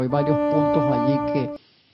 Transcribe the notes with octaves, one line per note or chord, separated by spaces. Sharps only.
D4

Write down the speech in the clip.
hay varios puntos allí que